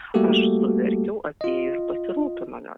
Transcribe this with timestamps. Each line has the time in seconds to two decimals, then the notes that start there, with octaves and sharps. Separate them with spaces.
0.14 G3 A3 A#3 F#4 G4 A4
1.41 F4 D#5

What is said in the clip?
Aš suverkiau, atėjau ir pasirūpino,